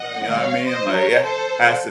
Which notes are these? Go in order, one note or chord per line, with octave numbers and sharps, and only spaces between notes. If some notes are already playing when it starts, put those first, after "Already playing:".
Already playing: D#5 F#5
C#5 F5
C5 D#5
A#4 C#5
A4 C5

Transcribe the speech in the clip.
Right. you know what i mean like it has to